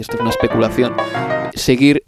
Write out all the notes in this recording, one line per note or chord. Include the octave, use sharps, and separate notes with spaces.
A#4
B4
C5
C#5
A2 F3 G#3 D5
D5
C#5
C2 C3 D#3 F#3 F5
D#5